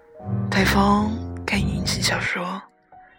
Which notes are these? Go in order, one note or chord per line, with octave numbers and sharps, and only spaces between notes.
G2 A#2
C#2
F2
G1 C#2
A#1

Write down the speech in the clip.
台风看言情小说。